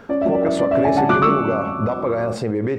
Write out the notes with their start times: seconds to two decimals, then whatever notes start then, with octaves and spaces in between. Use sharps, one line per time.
0.09 C#4 D5
0.21 F#3 E5
0.34 D5
0.43 E4 E5
0.59 C#4 D5
0.71 E5
0.76 C#4
0.84 E5 G#5
0.93 D3 F#5 A5
1.09 F#3 D6 F#6
1.22 F#3 C#6 E6